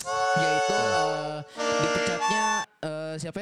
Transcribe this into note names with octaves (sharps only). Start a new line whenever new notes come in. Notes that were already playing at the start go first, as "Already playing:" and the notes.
A4 C#5 F#5
A#3 D4 D#4
A5 C#6